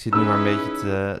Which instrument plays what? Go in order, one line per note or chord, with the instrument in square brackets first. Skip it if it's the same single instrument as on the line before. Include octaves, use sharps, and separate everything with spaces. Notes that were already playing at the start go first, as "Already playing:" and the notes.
[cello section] C#4 E4 B4 [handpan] D#4 G#4 [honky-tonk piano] E6